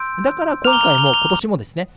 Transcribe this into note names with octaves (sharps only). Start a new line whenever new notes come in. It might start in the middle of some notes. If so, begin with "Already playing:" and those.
Already playing: C6 E6 G6 D7
A#5 D6 F6 F7
G7
F7
G7
F7
G7
F7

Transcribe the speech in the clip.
だから今回も今年もですね